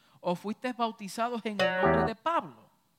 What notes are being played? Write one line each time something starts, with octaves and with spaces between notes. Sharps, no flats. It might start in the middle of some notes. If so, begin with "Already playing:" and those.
F#3
E2 G4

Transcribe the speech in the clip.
¿O fuisteis bautizados en el nombre de Pablo?